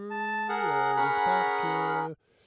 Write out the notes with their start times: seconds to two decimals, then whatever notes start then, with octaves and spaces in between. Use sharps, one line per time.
0.10 A5
0.49 G#4 A#4 F#5
0.97 C#4 G#4 A#4 F#5 B5